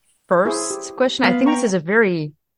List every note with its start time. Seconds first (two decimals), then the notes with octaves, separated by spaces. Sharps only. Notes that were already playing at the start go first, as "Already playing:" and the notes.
0.45 E4 G#4 C5
0.71 G4
1.24 B3 F5
1.46 G5 A#5 C#6